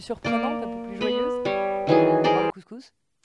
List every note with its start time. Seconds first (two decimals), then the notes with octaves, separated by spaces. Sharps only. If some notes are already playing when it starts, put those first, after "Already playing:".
0.24 A#3 D5
1.01 B3 B5
1.45 G3 C#5
1.87 D#3 E3 F#3 G#4
2.24 G#4 A#4 C5 D5